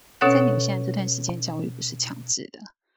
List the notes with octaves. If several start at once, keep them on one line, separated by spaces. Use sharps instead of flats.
B2 C#4 A4 C#5 F#5 F#6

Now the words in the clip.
那在纽西兰这段时间教育不是强制的，